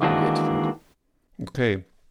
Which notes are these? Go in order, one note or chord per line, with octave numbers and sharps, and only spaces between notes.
D#3 E3 G#3 A#3 D4 F#4